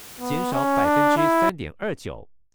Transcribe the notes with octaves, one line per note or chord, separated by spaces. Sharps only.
B3
C#4
D4
E4